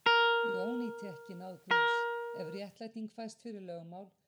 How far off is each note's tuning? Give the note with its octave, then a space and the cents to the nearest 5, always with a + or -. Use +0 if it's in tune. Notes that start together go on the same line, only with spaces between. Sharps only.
A#4 +5
A#4 +20